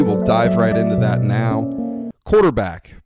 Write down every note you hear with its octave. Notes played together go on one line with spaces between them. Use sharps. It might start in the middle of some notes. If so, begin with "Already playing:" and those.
Already playing: F#3 A4 B4
C5 D5
A#3 E5
C#5 D#5
F#3 D5 E5
F#3 D5 E5
B2
A#3
C#4
A#3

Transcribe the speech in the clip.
will dive right into that now. Quarterback